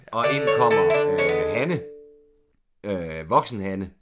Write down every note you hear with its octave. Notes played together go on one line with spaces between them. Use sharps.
D3 D5
C#5
D3 A4
E4
D4
G#3 C#4
B3